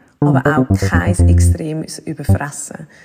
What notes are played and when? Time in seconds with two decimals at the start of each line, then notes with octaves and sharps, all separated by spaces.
0.22 D3
0.33 C3
0.45 D3
0.57 C3
0.70 G2
0.82 G2
0.94 F2
1.07 G2
1.19 F2
2.29 G2